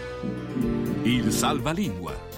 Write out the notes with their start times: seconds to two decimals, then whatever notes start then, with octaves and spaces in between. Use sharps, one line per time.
0.22 B1 D3
0.54 A#2 G3 A#3
0.87 B1
1.20 A#2 G3 A#3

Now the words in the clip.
Il salvalingua.